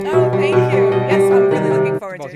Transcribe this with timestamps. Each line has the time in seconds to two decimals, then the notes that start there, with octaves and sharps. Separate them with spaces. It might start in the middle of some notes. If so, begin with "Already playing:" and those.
Already playing: G3
0.13 B2
0.33 G3
0.52 B2 B4
0.72 G3
0.92 B2 D#5
1.11 G3
1.31 C3
1.51 D#3 G3
1.71 C3